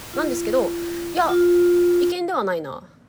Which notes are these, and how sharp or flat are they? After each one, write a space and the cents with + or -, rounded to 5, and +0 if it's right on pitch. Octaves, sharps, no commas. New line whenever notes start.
F4 -35
F4 +10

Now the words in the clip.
なんですけどいや違憲ではないなっ